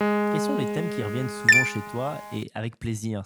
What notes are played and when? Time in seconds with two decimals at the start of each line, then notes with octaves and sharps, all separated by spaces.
0.01 G#3
1.49 A6 D7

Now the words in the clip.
quels sont les thèmes qui reviennent souvent chez toi et avec plaisir?